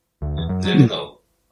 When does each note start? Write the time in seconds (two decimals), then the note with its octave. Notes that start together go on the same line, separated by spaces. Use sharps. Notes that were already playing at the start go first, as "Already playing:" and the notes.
0.22 D2
0.38 E2
0.49 F#2
0.65 F#3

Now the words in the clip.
Ja, genau.